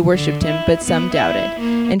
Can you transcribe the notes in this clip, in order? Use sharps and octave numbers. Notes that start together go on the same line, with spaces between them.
D3
E4
B3
E4
A#3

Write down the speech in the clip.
worshipped him, but some doubted. And